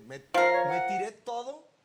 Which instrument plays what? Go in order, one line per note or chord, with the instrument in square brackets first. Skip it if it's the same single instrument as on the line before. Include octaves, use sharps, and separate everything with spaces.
[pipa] F3 A#4 [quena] F5
[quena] C#5
F#5